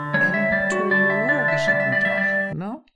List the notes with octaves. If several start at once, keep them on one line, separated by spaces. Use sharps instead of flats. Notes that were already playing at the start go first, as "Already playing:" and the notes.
Already playing: D3
G3 C#5
E5
G3 D5
F#4
D3 D5
E5
D3 D5
E5
G3 D5
E5
D5
G3 E5
D5